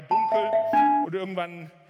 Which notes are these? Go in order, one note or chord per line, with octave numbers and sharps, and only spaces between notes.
A5
E5
E5
D4